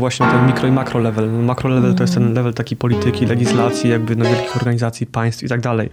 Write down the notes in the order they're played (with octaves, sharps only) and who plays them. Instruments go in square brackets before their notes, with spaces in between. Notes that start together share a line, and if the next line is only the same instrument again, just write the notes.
[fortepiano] D#2 F3 A#3 A5 C#6
[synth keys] F#2 G#3
G#2
G#3 A3 C#4 G4
D#4
F#4 C5 C#5 D#5 E5 G#5
F#5 B5 E6 G6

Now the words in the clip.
właśnie na ten mikro i makro level. No, makro level mm. to jest ten mhm. level takiej polityki, legislacji, jakby no, wielkich organizacji, państw i tak dalej.